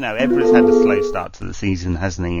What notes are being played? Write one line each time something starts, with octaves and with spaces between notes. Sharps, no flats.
B3
F4
A4
B3
G#4